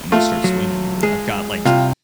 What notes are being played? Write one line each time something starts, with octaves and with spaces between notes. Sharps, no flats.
A3 F4
F#3
G#3 G#4
C2 C3 F4